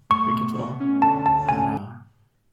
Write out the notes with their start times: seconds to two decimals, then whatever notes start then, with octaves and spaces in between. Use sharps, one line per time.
0.10 A3 C#6
0.33 B2
0.56 B2
0.80 C#4
1.02 D3 A5
1.26 D2 A5
1.48 A3 G#5